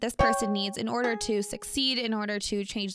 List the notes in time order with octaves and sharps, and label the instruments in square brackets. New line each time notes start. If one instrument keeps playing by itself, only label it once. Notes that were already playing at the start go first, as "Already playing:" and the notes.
[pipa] C#5 G5
G#4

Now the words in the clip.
this person needs in order to succeed, in order to change